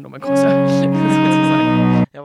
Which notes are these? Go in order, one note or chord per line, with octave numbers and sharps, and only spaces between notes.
C#3 F#3 C#4
D#4
B2 F#3